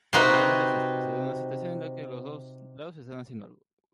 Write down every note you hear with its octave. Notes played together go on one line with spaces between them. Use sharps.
C3 C4 D#4 F#4 B4